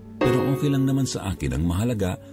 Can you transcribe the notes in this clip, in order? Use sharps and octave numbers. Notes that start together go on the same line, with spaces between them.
D#4 F#4 G#4 C5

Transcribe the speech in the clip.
pero okay lang naman sa akin ang mahalaga